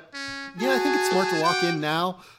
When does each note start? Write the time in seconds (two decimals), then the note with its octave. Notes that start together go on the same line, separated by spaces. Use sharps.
0.14 C#4
0.59 F#4 G#4 G#5 A5
1.44 F#5 G5 D6